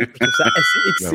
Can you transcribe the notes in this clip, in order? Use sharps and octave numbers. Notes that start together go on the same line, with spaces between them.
F#6
F6
E6
B6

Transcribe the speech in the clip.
Je trouve ça assez ben excellent.